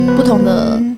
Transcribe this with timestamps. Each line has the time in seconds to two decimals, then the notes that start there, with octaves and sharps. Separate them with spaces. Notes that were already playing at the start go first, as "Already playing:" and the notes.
Already playing: A1 D3 F#3 C5
0.08 B4